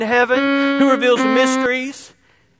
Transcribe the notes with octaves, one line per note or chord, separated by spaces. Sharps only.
C#4
C4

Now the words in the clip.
heaven who reveals mysteries.